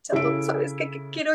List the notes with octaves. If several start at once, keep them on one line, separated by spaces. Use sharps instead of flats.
C#3 E4 A4 E5 D7